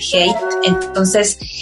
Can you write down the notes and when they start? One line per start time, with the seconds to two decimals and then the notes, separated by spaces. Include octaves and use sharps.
0.12 C#5
0.19 F5
0.26 A#5
0.34 E5
0.41 F#4